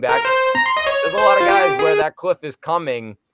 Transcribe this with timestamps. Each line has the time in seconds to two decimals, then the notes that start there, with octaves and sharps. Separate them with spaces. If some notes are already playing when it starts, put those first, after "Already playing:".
0.09 A#4
0.25 C5
0.55 A#5
0.66 C6
0.77 D#5
0.87 C#5
1.18 C5
1.40 F4
1.49 G4
1.79 G#4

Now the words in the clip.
backs. There's a lot of guys where that cliff is coming